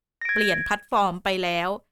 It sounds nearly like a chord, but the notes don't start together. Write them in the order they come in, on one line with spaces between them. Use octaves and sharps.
A#6 D7 G#6